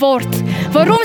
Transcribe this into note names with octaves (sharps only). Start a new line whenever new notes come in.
A#2 F3 A4 C5
F2 D#3 F#3 A4 C5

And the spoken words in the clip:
Worten. Warum